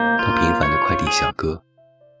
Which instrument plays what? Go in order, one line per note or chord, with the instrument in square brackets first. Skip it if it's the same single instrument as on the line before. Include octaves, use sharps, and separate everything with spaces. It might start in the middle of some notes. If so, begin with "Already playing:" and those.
Already playing: [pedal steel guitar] A#3 [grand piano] G6
[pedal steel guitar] F4
C#5
G#4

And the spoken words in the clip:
到平凡的快递小哥，